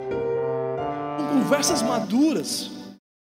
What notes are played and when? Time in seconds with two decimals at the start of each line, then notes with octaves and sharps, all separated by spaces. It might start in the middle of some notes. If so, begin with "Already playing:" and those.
Already playing: C3 G4
0.11 A#4
0.33 C3
0.78 D3 F5
1.68 E5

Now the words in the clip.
São conversas maduras.